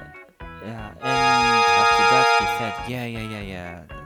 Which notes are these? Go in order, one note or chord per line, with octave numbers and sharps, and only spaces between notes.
A#4 F5 G#5 D#6